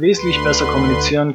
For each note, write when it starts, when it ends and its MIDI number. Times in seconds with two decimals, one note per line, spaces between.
0.16 1.08 38
0.16 1.08 50
0.16 1.08 71
0.16 1.08 84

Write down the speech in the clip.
wesentlich besser kommunizieren,